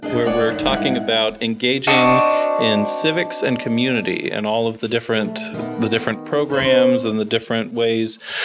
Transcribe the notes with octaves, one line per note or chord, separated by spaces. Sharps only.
D4 G#4 D#5
G#4 A4 C#5 D5 F#5
F#2 D#3
G2 G#3 E4 F#5 G#5
C4 D4 D#4 F#4
A3
D#3 B3
C#4 C5